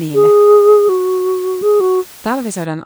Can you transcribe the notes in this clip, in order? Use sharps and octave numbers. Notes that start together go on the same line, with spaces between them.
G#4
F#4
G#4
F#4